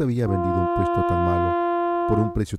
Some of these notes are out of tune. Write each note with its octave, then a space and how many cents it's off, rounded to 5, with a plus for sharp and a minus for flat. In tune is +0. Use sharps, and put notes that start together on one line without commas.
F4 -15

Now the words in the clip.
había vendido un puesto tan malo por un precio